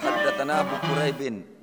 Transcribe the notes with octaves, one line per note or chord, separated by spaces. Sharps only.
D4 F4 G4
G3 D5
F#3 B3 C#4
G2 B2
D#3